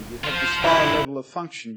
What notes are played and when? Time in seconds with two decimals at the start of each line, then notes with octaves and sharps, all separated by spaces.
0.24 F4 C5
0.63 C#2 G2 E4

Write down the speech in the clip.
You have this higher level of function.